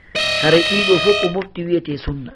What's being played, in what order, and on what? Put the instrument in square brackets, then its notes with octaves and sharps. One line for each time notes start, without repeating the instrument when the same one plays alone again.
[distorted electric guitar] D#5 E5